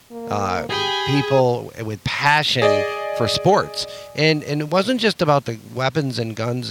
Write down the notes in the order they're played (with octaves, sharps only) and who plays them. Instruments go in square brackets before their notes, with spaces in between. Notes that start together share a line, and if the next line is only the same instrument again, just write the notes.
[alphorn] A#3
[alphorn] G4 [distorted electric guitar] G#4 [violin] G5 B5
[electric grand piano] G#4 D5 D#5